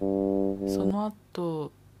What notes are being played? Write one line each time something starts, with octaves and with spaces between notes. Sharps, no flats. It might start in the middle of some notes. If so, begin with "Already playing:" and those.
Already playing: G2
G2